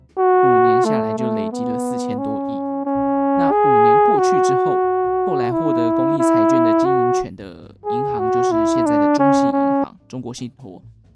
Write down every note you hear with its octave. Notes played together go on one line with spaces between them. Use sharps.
F#4
A3
A3
B3
C#4
C#4
G#4
F#4
E4
E4
F#4
G#4
F#4
E4
D4
C#4
C#4